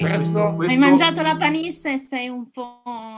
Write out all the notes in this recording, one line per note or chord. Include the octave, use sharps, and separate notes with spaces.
E3 G3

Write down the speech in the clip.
Questo, questo- Hai mangiato la panissa e sei un po'